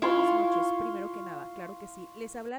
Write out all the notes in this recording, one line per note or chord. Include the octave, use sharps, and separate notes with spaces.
E4 F4 F5 C6 C#6